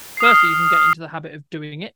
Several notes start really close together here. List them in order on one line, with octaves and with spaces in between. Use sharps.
C7 D#6 F6